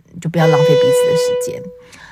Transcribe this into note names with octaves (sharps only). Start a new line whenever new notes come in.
B4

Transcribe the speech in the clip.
就不要浪费彼此的时间。